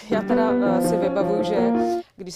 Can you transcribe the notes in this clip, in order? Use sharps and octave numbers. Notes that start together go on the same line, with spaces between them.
G3
B3
B3
F3
F3
C#4
F3
F3
A#3
F4